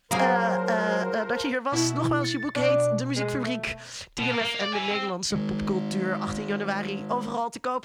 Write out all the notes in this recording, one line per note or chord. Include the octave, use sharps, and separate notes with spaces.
F3 F#3 A#3 G#4 A#4 C5
B2 E4
A6 C#7
B2 D4
G#3
A3
B2
A#3 A#4
A#3
D5
E5 G#5
C4
D#3 G#3